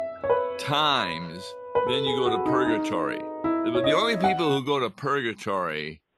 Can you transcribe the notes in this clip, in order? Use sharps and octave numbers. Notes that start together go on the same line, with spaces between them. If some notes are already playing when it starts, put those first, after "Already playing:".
Already playing: E5
C#5
B4
B4
A4
G#4
F#4
D#4
D#4
E4
C#5
D#5
F#5